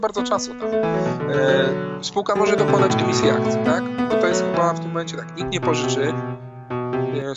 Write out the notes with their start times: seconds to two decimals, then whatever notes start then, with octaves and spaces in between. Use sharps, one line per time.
0.18 B3
0.62 A3
0.72 A3
0.83 E3
0.94 F#3
1.05 B2
1.20 D3
1.34 D3
1.48 F#3
2.35 G3
2.46 A3
2.58 D3
2.68 C3
2.79 B2
2.90 A2
3.01 B2
3.11 B2
3.22 A3
3.45 A3
3.66 B3
3.98 B3
4.10 A3
4.31 F#3
4.54 E3
5.40 C3
5.62 B2
5.83 C3
6.06 B2
6.70 B2
6.93 C3